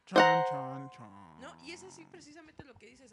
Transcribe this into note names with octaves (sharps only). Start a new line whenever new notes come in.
C5 F#5 A#5